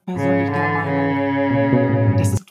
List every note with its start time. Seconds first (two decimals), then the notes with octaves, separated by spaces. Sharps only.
0.16 G#2 C#3
0.51 D3
0.86 C#3
1.51 B2
1.55 A#2
1.72 B2
1.89 A2
2.07 G2